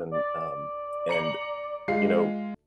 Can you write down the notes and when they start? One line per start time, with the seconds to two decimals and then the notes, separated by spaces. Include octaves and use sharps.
0.11 D5
1.09 A#5 C#7 F#7
1.88 G#3 F4 C7